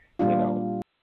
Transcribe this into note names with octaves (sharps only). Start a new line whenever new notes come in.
A#2 G3 D4 F4